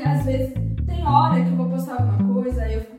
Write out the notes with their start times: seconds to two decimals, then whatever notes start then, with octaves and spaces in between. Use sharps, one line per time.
0.05 D3
0.20 G#1
0.56 A1
0.78 D1
1.09 B2
1.31 F3
1.99 G#2
2.19 G3
2.51 C2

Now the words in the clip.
às vezes tem hora que eu vou postar alguma coisa e eu fico